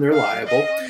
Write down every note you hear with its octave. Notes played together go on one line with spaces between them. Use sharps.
F5
D#5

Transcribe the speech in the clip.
They're liable.